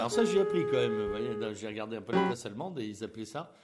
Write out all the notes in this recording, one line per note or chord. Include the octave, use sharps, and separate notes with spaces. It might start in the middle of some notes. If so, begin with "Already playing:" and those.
G#4
F#3 C#4 G4 B5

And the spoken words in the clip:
Alors ça, j'ai appris quand même. J'ai regardé un peu la presse allemande et ils appelaient ça.